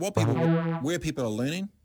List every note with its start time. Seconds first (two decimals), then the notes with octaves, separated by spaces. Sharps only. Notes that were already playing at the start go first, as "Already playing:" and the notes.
0.17 A2
0.26 A#2
0.35 E3